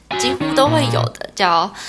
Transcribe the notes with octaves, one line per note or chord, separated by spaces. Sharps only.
F#4 G#5
D#3
A#2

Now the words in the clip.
几乎都会有的，叫